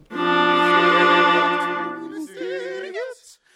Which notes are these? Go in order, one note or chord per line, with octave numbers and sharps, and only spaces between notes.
F3 D4